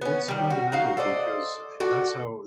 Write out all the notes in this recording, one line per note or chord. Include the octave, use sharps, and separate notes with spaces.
B3 C#4
D#3 G3
F#4
D#4 F#4 F5
A4 C5 D5 D#5
F#4 A4 D5